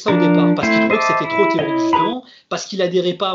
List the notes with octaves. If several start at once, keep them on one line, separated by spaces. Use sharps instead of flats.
F3 D4 A#4
A3 C4 E4 C5
C5 D#5 E5 A5 D6
E4
E4 C#5 D#5
E4 G#4 B4 A#5 B5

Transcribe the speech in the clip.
ça au départ parce qu'il trouvait que c'était trop théorique justement, parce qu'il adhérait pas